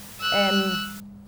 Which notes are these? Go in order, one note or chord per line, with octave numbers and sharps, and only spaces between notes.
E6 F#6